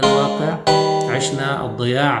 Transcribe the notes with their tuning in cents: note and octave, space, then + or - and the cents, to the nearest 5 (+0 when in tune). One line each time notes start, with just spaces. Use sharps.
G#3 +0 F4 +0 A#4 +0
D#3 +0 G3 -5 B4 +0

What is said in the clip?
الواقع عشنا الضياع